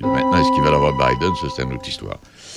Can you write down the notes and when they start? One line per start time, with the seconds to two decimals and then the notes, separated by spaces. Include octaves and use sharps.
0.03 C4 B5